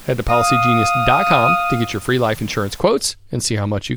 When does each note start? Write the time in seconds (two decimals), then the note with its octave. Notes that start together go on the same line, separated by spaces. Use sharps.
0.29 F5 D#6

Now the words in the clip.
Head to policygenius.com to get your free life insurance quotes and see how much you